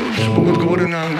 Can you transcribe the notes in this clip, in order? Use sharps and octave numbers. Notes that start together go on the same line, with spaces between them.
A2
F3
B5
F#3